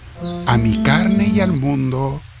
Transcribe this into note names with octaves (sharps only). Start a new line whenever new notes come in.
F3
C2 A#2 A3
A1 G2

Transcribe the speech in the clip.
a mi carne y al mundo